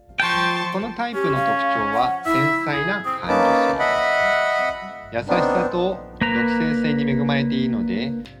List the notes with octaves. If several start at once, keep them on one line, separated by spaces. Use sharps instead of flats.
F3 G5 A5 C6 C#6
C#4 G4
F5
F#5
E4 E5
G#4
C4 D#6
A#3 C#4 D#4 B4 A5 D6
D#5 E5 F#5 B5
B3 C4 D4 D#4
A#3 B4 A#5